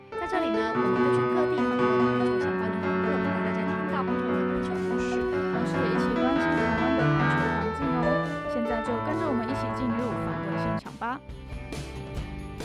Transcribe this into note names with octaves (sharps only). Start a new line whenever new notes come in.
A4
E4
A4
B2
B2
B2
F#4
B3
B2
B3
F#4
F#2
A3
F#2
A3
F#2
A3
F#2
F#3
B3
F#2
F#3
F#4
B3
F#4
F#2
E3
F#2
B3
E4
E2
A3
E4
D3
E2
A4
A4
E3
D5
D4
D4
A4
A2
F#4
A4
A2
A2
A2
E3
E3
A2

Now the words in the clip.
在这里呢，我们会去各地访问排球相关的人物，带大家听到不同的排球故事，同时也一起关心台湾的排球环境哦。现在就跟着我们一起进入访问现场吧。